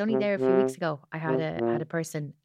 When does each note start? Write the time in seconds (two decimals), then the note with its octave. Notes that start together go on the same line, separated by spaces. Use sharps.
0.10 C3
0.40 C3
1.28 C3
1.58 A#2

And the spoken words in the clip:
only there a few weeks ago. I had a had a person